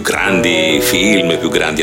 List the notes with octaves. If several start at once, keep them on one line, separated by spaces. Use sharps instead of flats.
A#2
F#3
B2
E3
B2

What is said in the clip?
grandi film, i più grandi